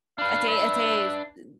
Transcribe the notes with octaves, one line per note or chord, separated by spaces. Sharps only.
D4 B4 F5
E5